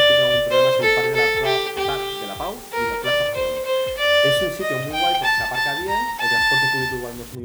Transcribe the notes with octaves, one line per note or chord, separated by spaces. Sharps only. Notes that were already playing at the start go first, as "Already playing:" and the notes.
Already playing: D5
C5
A4
A4
G4
G4
A#4
D5
C5
C5
D5
D#5
G5
A5
A5
A#5
A5